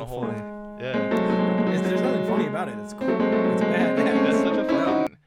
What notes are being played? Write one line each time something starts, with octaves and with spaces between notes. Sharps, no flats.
G#3
G#3 C4
F#3 A3
F#3
G#3
F#3
G#3
F#3
G#3
F#3
G#3
F#3
A3
G#3
C4
F#3 A3
G#3 C4
F#3 A3
F#3
G#3
G#3 C4
A3 C#4
C#4
G#3 C4
A3 C#4
C4 D#4
C#4 E4
D#4 F#4